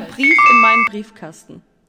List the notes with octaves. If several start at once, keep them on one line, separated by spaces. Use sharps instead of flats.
C#7
C7
D6
E7